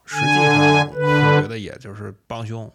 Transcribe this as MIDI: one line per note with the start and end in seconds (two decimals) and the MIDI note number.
0.13 0.82 50
0.13 0.82 80
0.94 1.39 50
0.94 1.39 71